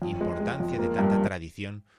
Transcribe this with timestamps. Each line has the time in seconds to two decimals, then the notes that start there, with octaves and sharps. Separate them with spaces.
0.02 F2
0.21 G#3
0.40 G#3
0.60 F2
0.79 A#3
0.99 G2